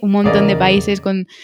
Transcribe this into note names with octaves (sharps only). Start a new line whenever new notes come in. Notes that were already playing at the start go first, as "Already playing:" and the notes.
E2 C#3 G#4 A#4 D5 D#5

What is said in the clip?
Un montón de países con